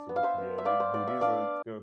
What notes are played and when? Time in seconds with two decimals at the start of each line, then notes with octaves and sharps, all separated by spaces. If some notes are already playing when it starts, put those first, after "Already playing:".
Already playing: D4
0.09 B3
0.16 F5
0.23 C5 E5
0.38 B3
0.58 E5
0.65 B3 D5 F5
0.80 C5
0.94 B3 D5
1.07 E5
1.21 D4 D5 F5